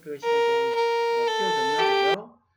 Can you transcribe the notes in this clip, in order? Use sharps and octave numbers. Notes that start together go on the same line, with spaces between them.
A#4
A#4
A4
G4